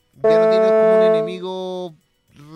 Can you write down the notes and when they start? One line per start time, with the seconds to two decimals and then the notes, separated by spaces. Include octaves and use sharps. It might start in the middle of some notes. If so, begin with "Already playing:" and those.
0.24 A3